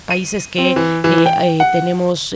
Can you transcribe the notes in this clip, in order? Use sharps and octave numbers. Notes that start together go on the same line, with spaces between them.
D#7
C4
E3
E3
G5
F#5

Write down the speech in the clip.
países que eh, eh, tenemos